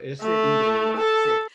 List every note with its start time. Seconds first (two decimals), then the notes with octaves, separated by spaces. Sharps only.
0.22 A3
0.97 A4